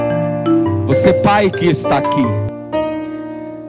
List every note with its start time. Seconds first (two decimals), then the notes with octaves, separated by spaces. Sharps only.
0.10 E3
0.46 E4
0.66 G2
0.92 C5
1.04 C5
1.53 G4
2.04 B5
2.24 G#2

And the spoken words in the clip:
você, pai que está aqui,